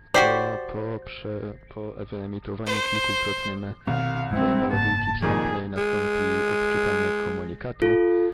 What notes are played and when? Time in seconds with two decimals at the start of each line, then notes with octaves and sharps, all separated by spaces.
0.14 F#4 G4 C5 D5
2.66 C5
3.87 C2 B2 D#3 C4 F5
4.31 A#1 G2 G#3 C4 E4
4.73 F#1 G#2 A#3 A5
5.22 F2 A#2 D#3 G#4
5.77 G#3
7.82 F4 A4